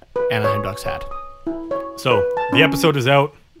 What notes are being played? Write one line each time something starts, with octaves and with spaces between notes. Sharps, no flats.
B4
C#5
C#5
D#6
E4
C#5
B4
A5
C#4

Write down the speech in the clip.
Anaheim Ducks hat. So the episode is out